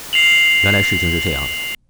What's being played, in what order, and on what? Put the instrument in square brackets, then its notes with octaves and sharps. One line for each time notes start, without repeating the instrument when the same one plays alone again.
[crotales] C7 F7 F#7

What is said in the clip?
原来事情是这样的，